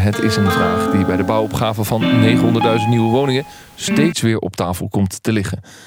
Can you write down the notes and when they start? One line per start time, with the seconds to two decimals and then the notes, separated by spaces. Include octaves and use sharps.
0.13 A3 A#3
0.46 A#3 C4 G5 D#6
0.88 C#4
2.01 F3 C4 D#4 D5
2.61 G#5
3.88 G3 A3